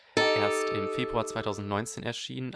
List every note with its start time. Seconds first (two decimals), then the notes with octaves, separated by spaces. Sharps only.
0.17 D#4 G4 A4